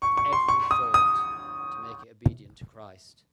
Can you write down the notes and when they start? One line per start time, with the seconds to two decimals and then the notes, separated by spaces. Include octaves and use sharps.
0.02 C#6
0.17 C#6
0.33 C6
0.48 C#6
0.71 D#6
0.94 D#6